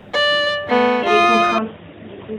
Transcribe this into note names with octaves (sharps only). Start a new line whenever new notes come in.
D5
A3 B3
F4 D#6